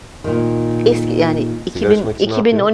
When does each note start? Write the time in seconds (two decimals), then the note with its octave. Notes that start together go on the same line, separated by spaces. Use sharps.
0.24 A#2 D#3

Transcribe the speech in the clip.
eski yani Sigara 2000, içmek için ne yapıyorsun?